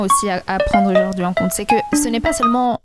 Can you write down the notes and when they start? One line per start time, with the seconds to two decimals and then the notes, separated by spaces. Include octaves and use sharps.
0.10 C#6
0.60 D5
0.74 F5
0.95 D#5
1.37 E5
1.70 G#5
1.93 D4
2.26 E5
2.43 D#6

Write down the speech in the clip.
aussi à, à prendre aujourd'hui en compte. C'est que ce n'est pas seulement